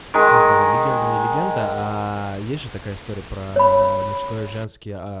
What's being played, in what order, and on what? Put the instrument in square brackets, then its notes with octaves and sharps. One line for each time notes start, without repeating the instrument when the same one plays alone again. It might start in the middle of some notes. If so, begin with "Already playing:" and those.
[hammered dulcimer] D#3 G#3
[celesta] C#5 B5